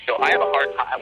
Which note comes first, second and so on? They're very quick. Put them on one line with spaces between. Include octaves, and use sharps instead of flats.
G4 G5 G#4 D5 B4